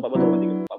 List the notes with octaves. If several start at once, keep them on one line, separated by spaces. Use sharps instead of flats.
F#3 B3 D4 E4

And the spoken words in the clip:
empat botol bukan tiga. Empat